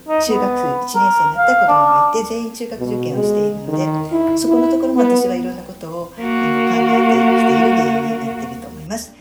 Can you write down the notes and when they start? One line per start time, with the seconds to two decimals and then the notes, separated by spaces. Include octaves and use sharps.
0.08 D#4
0.29 B3
0.95 A#4
1.38 F5
1.69 D4
2.78 B2
3.15 G#3
3.68 D#3
4.12 E4
4.47 E4
4.96 B3
6.19 A#3 F#4